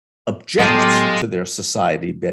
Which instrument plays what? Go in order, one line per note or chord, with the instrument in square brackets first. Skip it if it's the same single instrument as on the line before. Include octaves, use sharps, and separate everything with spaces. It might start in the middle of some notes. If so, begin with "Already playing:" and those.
[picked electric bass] A2 F#3 B3 [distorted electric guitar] G#3 [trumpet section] F4 [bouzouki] G4 A4 D#5